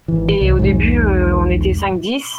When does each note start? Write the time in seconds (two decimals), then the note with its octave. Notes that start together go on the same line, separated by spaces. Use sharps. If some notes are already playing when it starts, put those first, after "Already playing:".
0.08 G#1 E3
0.41 C2
0.59 B1 E2 G#2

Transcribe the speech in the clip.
Et au début, euh, on était 5-10,